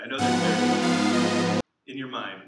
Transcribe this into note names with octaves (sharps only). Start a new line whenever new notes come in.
G#2 F3 B3 F#5
F5
D#5